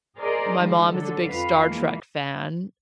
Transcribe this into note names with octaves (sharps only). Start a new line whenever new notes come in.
G#4 A#4 C5 D5 D#5
D#3 F3 G3 G#3
D3 F#3 A4
F2 B4 F5
E3 G#3 A#3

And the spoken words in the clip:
my mom is a big Star Trek fan.